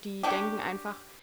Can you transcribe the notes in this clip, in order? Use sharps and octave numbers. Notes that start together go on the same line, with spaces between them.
C#4 D4 G4